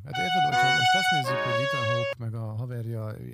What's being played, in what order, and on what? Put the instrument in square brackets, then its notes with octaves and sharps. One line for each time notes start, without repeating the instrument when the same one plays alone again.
[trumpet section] F#5
B3 F#4 F#5
G#3 D#4 F#4 C#5